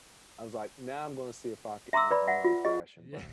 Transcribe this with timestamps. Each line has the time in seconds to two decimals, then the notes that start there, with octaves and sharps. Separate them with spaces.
1.93 E5 A#5 C6 D6 E6
2.11 B4 D5 B5
2.28 E5 F#5
2.44 F4
2.65 G#4 D#5